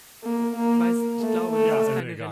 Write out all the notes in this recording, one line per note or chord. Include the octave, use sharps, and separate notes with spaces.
A#3
A#3
A3
A3